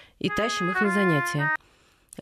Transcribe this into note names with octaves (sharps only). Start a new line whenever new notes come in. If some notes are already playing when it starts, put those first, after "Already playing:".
G#4
F#4
F4
D#4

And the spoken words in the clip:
и тащим их на занятия